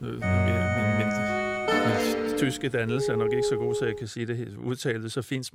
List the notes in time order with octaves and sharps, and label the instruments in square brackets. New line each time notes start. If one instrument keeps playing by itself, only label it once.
[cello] F#2 [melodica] D#5 F#5
[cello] G#2
F#4
[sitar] G2 A4 [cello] A#3
[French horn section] G#4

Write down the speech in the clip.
Øh, min, min, min, min tyske dannelse er nok ikke så god, så jeg kan sige det udtalt så fint,